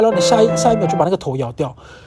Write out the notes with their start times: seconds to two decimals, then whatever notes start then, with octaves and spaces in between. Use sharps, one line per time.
0.12 E3 C5
0.48 E3 E5
0.83 E3 G5